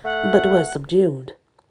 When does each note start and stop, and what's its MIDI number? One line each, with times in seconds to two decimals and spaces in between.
0.04 0.73 57
0.04 0.72 78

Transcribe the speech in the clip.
but were subdued,